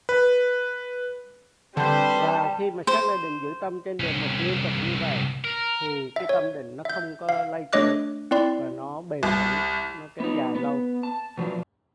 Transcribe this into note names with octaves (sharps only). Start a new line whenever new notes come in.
B4
D3 G3 C4 B4 C5 A5
C5
C2 C#4
A#4
E5
C#5
E5 G6
F5
A3 D4 C#5 D#5 D6 F#6
C4 E4 D5 C6
C2
B3 D#4
B3
A5
B2 F3 F#3 D4